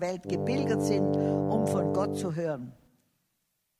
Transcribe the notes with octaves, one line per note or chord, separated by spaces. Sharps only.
G2 D3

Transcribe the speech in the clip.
Welt gebildet sind, um von Gott zu hören.